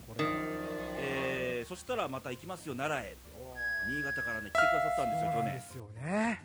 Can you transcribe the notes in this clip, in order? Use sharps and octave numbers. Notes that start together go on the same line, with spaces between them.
F#2 D#3 F3 D5
G#6
E5 F5 F6